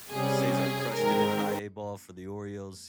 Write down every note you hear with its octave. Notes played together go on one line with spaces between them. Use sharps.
C3 G3 C#4 G#4
G#4
G#2 D#3 G#3 C4 A#4